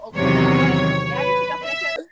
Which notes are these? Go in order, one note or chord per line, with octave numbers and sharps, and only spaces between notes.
E2 C3 D#3 F#3 C#5
B4
E5